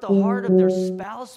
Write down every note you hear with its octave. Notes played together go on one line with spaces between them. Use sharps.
G3
F#3